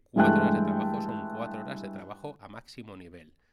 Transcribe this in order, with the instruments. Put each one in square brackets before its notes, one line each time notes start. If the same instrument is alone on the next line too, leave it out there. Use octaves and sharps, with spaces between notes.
[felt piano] G2 E3 G#3 A3 G5 F#6